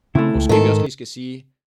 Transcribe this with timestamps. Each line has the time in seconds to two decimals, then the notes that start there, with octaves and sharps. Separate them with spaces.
0.15 C#3 A3 C4 E4
0.35 C#2
0.49 G#2 D#3 A4